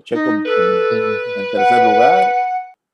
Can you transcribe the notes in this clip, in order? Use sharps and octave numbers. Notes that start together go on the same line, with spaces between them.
D#4
A4 B4
F#5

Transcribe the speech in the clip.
Checo en, en- En- tercer lugar.